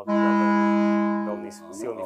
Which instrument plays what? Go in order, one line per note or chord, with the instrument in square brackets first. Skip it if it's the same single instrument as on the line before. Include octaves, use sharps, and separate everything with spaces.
[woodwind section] G#3 E4